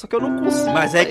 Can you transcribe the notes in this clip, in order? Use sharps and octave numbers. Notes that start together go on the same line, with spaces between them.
C3
D4
G#5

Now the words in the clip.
Só que eu não consigo. Mas é véi.